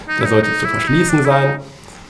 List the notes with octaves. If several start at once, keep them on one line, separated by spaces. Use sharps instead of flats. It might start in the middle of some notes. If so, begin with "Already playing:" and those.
D#4
E4
D#4
D#4
E4
D#4
D4
E4
D#4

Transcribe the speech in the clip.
der sollte zu verschließen sein